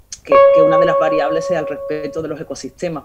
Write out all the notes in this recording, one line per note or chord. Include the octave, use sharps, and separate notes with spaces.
C#5 C#6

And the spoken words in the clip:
que, que, una de las variables sea el respeto de los ecosistemas,